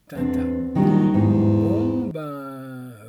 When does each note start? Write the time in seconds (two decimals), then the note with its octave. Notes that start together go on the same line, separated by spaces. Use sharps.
0.15 E2 C4 D4
0.75 A#1 D#3 F#3 G3
1.14 E2 G#2